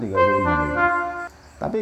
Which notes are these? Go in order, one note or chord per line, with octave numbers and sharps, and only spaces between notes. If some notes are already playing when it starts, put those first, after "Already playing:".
C5
D4
F4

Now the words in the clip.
iki aku iman iki. Tapi